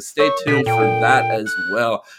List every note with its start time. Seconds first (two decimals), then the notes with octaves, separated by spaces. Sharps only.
0.19 A#4 C#5 C#6
0.47 B2 A4 B6
0.66 A#2 G5
0.80 D4 A4
1.46 F#6